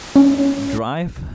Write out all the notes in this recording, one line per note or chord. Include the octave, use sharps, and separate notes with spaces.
C#4